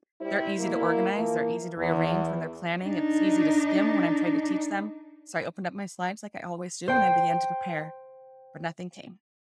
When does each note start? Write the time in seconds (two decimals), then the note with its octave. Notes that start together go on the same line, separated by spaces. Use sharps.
0.21 G3 E4 C5
0.59 B2 A#3 E4
1.14 E3 F3 A#3
1.79 E2
2.83 D4 D#4
6.88 C5 G5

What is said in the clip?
They're easy to organize, they're easy to rearrange when they're planning. It's easy to skim when I'm trying to teach them. So I opened up my slides like I always do and I began to prepare, but nothing came.